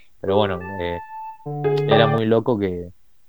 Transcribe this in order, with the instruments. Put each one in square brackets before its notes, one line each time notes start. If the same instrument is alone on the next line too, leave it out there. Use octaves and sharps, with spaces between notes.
[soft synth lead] G4
A5
D3
[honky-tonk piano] G#4
G#4 D5 G5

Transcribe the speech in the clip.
Pero bueno, eh, era muy loco que,